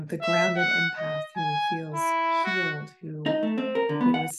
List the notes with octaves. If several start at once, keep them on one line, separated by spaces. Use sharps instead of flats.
E5
F#5
D#5
G#5
E4
F#4
D#4
A3
C4
A#4
D3
B3
F#5